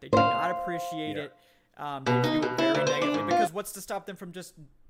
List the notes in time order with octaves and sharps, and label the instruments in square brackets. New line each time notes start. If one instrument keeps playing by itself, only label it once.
[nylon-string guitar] C5 F5
[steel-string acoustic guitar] B2
D#4
B2
E4
D2
C5
D4
G#2
F4